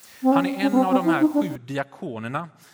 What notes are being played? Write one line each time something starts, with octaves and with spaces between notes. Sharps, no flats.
C4
C#4
C#4
B3
C4
C4
E4
D#4
D4